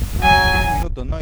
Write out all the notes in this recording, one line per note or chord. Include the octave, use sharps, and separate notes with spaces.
F#3 G#5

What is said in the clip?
15 minutos, ¿no?